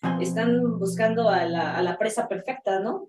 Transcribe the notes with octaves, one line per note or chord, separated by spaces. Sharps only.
B2 F3 C4 G#5 C6